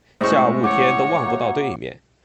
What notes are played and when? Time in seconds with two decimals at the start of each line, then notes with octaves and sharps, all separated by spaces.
0.21 A2 G#3 C#4 E4 C5 C#6
0.64 C#5 F#5 D6
1.25 A#3 F#4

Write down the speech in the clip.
下雾天都望不到对面。”